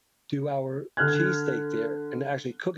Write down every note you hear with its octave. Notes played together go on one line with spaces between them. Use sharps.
D3 F6 F#6 G#6